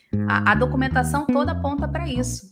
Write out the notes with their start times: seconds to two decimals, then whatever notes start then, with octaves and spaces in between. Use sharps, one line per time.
0.13 G#2
0.54 D2
0.91 D#2
1.29 B3
1.44 F2
1.78 C#2
2.15 A#1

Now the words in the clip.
A, a documentação toda aponta para isso.